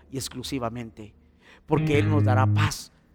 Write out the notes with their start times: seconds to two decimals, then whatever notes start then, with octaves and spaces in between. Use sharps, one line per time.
1.77 D#3
1.94 G#2